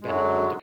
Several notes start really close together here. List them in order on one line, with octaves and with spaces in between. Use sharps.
G#3 F#2 F#3 D3